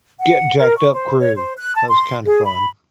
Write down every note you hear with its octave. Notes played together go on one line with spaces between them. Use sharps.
F#5
A#4
C#6
C5
C#5
C5
F#6
A5
C6
G#4
B5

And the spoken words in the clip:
Get Jacked Up crew. That was kind of fun.